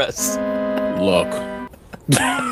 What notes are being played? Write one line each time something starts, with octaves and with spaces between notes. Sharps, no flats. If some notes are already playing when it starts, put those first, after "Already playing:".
G#3 B3 C4 D#5
G3 B3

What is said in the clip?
us. Look.